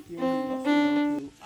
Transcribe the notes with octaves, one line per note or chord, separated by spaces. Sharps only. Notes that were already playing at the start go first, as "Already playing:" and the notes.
C4
D4